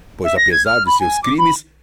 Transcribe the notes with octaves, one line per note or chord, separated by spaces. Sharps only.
E5
A#6
G#6
F6
B5
G#5
D6
B5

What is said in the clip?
pois apesar de seus crimes,